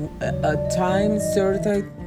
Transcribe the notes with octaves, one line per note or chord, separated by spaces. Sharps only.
D#2 C#3 F#3 C#5
D5
D#5
A1 G2 D#3 F#3 D5
D#5
E3 E5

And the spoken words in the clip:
a time certain